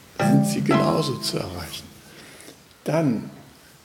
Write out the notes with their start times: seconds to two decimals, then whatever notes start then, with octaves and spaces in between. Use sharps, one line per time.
0.19 D3 F3 G3 G#3
0.71 E4 E5 C6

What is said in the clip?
Da sind sie genauso zu erreichen. Dann